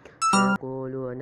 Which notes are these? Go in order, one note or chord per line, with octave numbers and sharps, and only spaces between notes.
E6
G3 F6